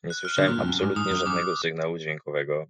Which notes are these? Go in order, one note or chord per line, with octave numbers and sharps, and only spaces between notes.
F#6
F6
D3
A#2
G#2
F2
F#2
G#2
G#2 D#6
F#2 D#6
F#2 D6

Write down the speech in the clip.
Nie słyszałem absolutnie żadnego sygnału dźwiękowego.